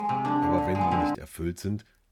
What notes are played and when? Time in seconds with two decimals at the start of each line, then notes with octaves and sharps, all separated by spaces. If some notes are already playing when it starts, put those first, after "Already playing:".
Already playing: G#3
0.09 C3
0.25 D3 D4
0.42 D3
0.58 D3
0.75 G#3
0.81 B3
0.91 D3 C4